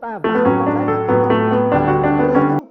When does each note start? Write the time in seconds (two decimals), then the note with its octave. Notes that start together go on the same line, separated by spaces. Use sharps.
0.24 A3
0.35 B3
0.45 A2 F#3 C#4
0.67 D4
0.88 A4
1.09 A2 F#3 B3
1.24 B3
1.30 A3
1.51 B3
1.72 D2 D3 G3 D4
1.88 F#4
2.04 D4
2.19 B3
2.35 D3 G3 C#4